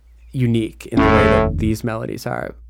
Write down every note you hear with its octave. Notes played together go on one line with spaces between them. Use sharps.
F1 D#2 A2 C#4